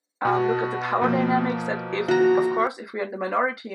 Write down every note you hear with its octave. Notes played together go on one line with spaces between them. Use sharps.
B2 F#4 A5
B2 F3 A#3
F#4 A#5